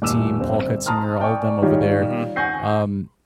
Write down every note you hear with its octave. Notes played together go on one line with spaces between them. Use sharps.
D#1 D6 E6 E7
G1 C4
A5 A#5 C6 D#6 F6
D5 G5 G#5 C#6
D#3 G3 D#4 F4 G4 C#5
F#5 G#5 C#6 G6 A#6 C7